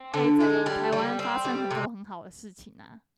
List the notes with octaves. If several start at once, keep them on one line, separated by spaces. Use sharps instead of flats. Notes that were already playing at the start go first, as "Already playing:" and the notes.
Already playing: C4
D3
G#3
G3
G3
C4
G3
C3